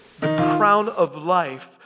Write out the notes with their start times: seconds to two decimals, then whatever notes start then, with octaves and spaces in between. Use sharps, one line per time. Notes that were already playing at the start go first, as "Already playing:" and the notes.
0.22 D#3 D#4
0.38 D#3 F4